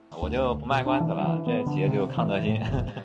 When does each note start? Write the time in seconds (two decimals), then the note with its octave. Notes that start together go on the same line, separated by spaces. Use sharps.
0.22 D2
0.71 B2
0.86 D4
1.00 E3
1.24 E3
1.47 B3
1.66 D3
1.88 C3
2.17 E3
2.48 A2
2.67 F1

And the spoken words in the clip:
我就不卖关子了，嗯。这企业就康德新，